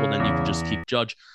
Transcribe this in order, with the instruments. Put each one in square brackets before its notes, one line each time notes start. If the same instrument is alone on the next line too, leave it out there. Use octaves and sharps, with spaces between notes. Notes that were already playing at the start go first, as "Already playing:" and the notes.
Already playing: [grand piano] C#3
E2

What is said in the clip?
well then you can just keep judge